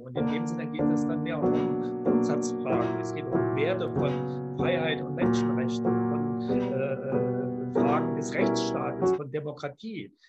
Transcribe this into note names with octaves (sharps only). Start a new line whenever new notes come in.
D3 A#3 D4
D3 A#3 D4
B2 F#3 A#3 D4
B2 F#3 A#3 D4
A#2 F#3 A#3 E4
A#2 F#3 A#3 E4
C#3 F#3 B3
C#3 F#3 B3
A#2 F#3 A#3
A#2 F#3 A#3
B2 G3 B3
B2 G3 B3
B2 G3 C#4 E4 A#4
B2 G3 C#4 E4 A#4
F#3 C#4 F#4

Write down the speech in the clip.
Und in dem Sinne geht es dann mehr um Grundsatzfragen. Es geht um Werte von Freiheit und Menschenrechten, von äh, Fragen des Rechtsstaates, von Demokratie.